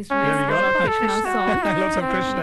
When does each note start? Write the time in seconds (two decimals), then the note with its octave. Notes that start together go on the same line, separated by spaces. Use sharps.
0.11 C#4
0.50 C5
0.87 A4
1.25 F#4
1.63 D#4
2.01 C4